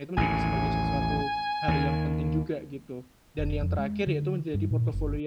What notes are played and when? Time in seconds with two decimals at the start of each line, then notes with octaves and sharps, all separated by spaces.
0.17 A1 D#2 A2 G#5
1.68 D#2 D#3
3.38 F1
3.62 F2
3.78 G#3
4.07 D3
4.54 G2
4.71 A#2
4.93 F#1